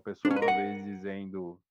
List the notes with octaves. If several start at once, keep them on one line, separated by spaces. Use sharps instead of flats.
D4
C#4
B4
A#4
F#5